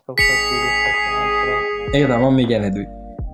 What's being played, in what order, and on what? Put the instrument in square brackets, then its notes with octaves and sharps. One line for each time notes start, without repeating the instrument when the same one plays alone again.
[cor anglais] G#4 [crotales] B6 C#7 F7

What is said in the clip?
ඒ තම මේ ඇතුයි